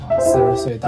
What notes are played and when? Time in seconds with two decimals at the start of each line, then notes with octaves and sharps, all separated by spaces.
0.10 E5
0.18 C5
0.26 E4
0.34 G4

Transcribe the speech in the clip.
四十岁大。